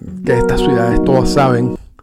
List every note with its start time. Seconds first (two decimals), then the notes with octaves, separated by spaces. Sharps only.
0.08 F#3
0.24 B3 F#4 A#4
0.40 F#3
0.56 B3 F#4 A#4
0.73 F#3
0.89 A#3 D#4
1.04 F#3